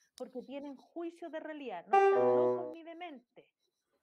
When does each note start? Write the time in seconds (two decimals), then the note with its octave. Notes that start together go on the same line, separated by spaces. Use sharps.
1.93 G4
2.15 B2